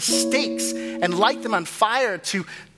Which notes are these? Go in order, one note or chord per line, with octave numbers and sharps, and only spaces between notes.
A#3 E4 C#5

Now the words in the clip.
stakes and light them on fire to,